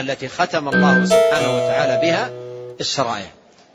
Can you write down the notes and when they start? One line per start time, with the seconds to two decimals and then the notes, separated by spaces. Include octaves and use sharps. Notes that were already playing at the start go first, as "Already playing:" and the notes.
0.72 B1 G6
1.10 A4 A#4 E5
1.35 B2 B3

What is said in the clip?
التي ختم الله سبحانه وتعالى بها الشرائع